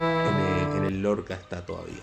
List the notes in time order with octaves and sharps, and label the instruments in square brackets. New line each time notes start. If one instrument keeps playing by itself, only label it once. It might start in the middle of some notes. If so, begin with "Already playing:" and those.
Already playing: [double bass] E3 [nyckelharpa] E4
[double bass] D3